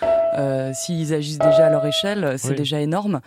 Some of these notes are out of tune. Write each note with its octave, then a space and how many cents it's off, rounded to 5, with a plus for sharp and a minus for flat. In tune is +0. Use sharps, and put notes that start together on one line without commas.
E5 +10
E5 -35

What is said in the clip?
euh, s'ils agissent déjà à leur échelle, c'est déjà énorme.